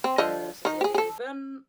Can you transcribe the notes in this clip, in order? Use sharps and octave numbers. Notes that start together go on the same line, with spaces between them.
C4
D3 F3 D#5
D#3 D#4
G4 G#4
G#4 A4